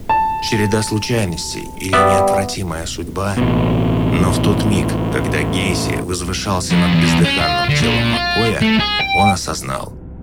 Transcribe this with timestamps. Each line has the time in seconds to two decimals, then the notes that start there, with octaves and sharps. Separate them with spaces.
0.09 A5
1.93 G3 B3 D5 E5
3.37 A1 B2
6.71 F2
6.94 E2
7.24 C#4
7.41 F4
7.69 D3
7.82 A#2
8.13 F4
8.61 A3
8.80 G#4
9.01 G5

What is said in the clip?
Череда случайностей или неотвратимая судьба– но в тот миг, когда Гейси возвышался над бездыханным телом Маккоя, он осознал,